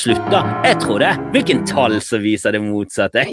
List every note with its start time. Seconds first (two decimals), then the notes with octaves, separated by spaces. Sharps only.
0.08 G#2 F4
0.27 A#1
0.44 A#1
0.63 E3
0.82 C#3
0.99 C#2
1.18 C#2
1.36 E3
1.54 G2
1.73 G1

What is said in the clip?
slutter? Jeg tror det. Hvilken tall som viser det motsatte?